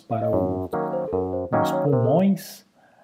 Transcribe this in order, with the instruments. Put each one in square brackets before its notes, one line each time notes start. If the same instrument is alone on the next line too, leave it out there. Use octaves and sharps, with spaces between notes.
[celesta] F5
D#5
[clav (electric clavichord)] F#2 [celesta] C#5
[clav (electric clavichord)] D#3 F#3 A#3 C#4 [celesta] A#4
[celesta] C5
A4
[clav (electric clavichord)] F#2 [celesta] A#4
[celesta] C5
[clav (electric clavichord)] D#3 F#3 A#3 C#4 [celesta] D#5
[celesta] C#5
A#4
[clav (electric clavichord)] C3 [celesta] C5
[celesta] A4